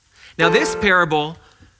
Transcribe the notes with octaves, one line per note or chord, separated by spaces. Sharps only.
F3 G3 A#3 A4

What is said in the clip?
Now, this parable,